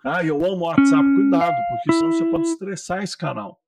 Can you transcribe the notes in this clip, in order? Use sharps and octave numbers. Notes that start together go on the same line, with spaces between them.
C#4
F5
E4